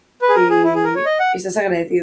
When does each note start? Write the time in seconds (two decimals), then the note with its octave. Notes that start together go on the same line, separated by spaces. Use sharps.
0.22 B4
0.29 G#4
0.35 A#4
0.50 G#4
0.64 E4
0.75 G#4
0.84 A#4
0.96 C#5
1.06 D#5
1.20 F#5